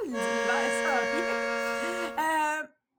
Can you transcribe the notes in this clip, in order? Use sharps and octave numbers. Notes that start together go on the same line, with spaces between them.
A#3 C#5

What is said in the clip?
L'hiver s'en vient. euh,